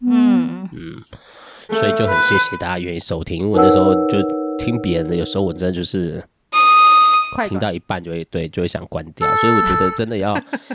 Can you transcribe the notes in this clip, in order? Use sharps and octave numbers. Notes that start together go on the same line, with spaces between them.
B3
A3
B4
D#4 A#4 B4 C#5 F#5 E6
D#6
A4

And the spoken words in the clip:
嗯嗯，所以就很谢谢大家愿意收听。因为我那时候就听别人的，有时候我真的就是听到一半就会对，就会想关掉。所以我觉得真的要